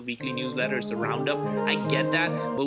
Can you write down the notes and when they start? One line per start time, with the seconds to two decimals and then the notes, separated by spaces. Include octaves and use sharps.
0.20 D3 C5
0.61 G#3
0.96 F4
1.02 D3 G4
1.30 G#4
1.43 G#3 C5
1.57 A#4
1.84 D#3 C5
2.26 A#3 D5
2.37 C5